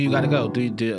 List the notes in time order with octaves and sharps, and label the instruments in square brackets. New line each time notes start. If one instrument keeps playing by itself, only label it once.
[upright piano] A2
F#3
E3
D3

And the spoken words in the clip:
you got to go? Do you do